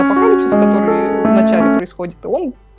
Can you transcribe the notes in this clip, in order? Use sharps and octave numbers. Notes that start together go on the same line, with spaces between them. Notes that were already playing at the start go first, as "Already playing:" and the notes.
Already playing: C#4
F#4
G#3
A4
A3
C#4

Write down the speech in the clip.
апокалипсис, который в начале происходит, он